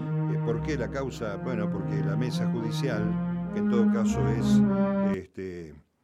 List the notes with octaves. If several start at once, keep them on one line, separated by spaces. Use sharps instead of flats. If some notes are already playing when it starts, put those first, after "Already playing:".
Already playing: D#3
C2 C3
F3
D2 C3 D#3
F3
D#3
C2 A#2 F3
G#3
D2 C3 A#3
G#3
G3